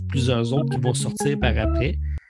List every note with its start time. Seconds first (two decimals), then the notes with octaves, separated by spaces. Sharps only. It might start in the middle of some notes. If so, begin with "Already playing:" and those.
Already playing: F#2
0.14 A#3
0.35 A#3
0.57 C#3 D#4 D#5
0.71 G4 G5
0.78 C#3
0.85 G#4 G#5
1.00 G#3
1.20 G#3 G#4 G#5
1.41 D2 F#4 F#5
1.63 D2 E4 E5
1.85 D2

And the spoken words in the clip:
plusieurs autres qui vont sortir par après.